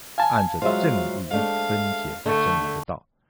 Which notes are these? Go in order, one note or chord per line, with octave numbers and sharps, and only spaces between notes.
F5 G#5 A5
F#3 G#3 F4 C5 E5 F5
G#3 A3 D4 F5
D3 A3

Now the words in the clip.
按着正义分解真理的道。